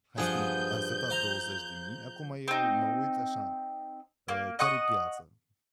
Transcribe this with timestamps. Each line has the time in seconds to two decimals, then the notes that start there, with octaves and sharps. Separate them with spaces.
0.18 G2 F3 G#4 F#5 D#6 G6
1.10 C5 F5 A#5
2.48 C4 D#4
4.28 A#3
4.59 D#5 F#5 C#6 D#6